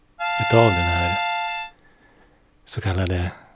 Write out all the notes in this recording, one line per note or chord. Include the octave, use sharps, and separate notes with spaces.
F5 A5